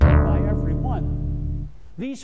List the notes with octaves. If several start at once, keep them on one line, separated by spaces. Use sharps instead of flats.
D#1 D2